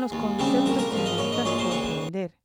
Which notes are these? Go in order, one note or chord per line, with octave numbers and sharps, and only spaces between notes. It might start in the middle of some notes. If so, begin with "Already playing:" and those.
Already playing: G#4
D#2
C#3 G3 C4
A#1 A#4
A#4
G#2 F3
D#5
A#1 C#5
D#5
A#2 G#3 C#5
C5
C#2 C#5